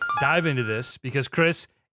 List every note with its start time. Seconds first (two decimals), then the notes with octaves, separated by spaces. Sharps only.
0.02 F6
0.09 D6
0.17 G#5
0.25 F6